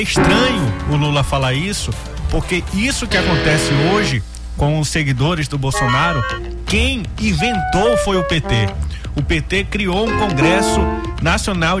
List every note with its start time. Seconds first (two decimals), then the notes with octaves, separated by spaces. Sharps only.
0.16 D3 F#3 C4 C#4
3.11 E3 G#3
5.74 G#4 D#5 C#6 A#6
5.88 B5 C#6 E6 F6 A#6 F#7
6.03 D5
6.22 C5
7.39 F#5
7.85 D5
8.15 C#5
8.44 G3
10.07 C4 F4 G#4 C5
10.41 A3 E4 A4